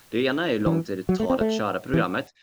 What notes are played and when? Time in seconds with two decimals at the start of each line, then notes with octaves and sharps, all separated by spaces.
0.66 E3
1.09 F#3
1.20 A3
1.30 C4
1.41 A3
1.94 E3